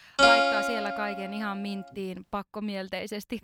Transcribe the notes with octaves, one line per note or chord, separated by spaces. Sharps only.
C#4 F4